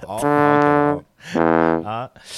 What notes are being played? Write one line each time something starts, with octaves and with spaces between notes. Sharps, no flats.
D3
E2